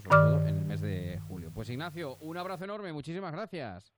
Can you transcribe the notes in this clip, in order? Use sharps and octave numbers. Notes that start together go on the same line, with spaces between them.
G2 D#3 D5 D6 F6